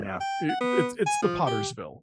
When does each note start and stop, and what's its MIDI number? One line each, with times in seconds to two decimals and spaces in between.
0.21 0.43 79
0.49 0.60 78
0.61 0.89 59
1.06 1.18 80
1.22 1.40 53
1.46 1.67 67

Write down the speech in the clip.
Yeah. It, it's it's the Pottersville.